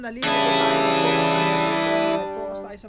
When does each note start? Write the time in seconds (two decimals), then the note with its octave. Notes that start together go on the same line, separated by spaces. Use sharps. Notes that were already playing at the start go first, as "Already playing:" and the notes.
0.24 C#3 E3 G3 D4 E4 A5 D#6